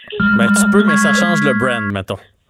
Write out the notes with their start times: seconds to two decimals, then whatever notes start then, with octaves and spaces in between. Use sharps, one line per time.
0.20 G3 G#3 F6
0.88 C#6 G#6 B6